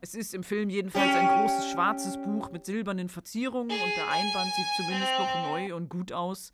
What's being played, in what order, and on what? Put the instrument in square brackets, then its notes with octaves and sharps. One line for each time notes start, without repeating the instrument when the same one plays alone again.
[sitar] C#4 G4
[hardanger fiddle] G#4
G#5
C4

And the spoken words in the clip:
Es ist im Film jedenfalls ein großes schwarzes Buch mit silbernen Verzierungen und der Einband sieht zumindest noch neu und gut aus.